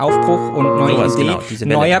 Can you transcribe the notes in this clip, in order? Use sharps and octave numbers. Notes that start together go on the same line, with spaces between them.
A#2 G#4
A#2 C#5 C6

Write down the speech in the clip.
Aufbruch und neue Sowas, Idee, genau, neuer ja.